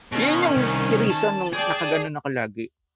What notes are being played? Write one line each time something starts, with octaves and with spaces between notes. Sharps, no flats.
B2 D#3 C#4
C2
A5
G#4 D5 G5 A5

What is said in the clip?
yun yung reason nung nakaganon ako lagi.